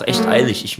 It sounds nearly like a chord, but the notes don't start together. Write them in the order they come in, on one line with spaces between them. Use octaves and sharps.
F#3 A#3 A3